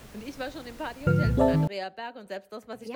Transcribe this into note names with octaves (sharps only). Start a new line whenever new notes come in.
G#2 D3 F3 B4 F6
C2 A#2
C4 G#4 C5 D5 E5 A5
D#3